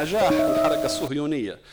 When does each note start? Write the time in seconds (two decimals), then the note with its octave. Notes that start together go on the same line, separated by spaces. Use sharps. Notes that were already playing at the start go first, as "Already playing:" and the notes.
0.21 C#5
0.30 D#4
0.39 E5
0.48 D#5
0.57 E5